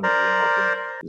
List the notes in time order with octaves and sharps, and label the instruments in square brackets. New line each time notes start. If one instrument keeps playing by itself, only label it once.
[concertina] A#4 C5 D5 A#5